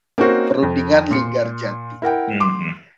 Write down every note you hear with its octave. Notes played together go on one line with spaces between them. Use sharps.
A#3 C4 C#4 D#4 F#4 C5
F2
A#2 C6 C#7
E4 A#4 F#5 G5
C6 D6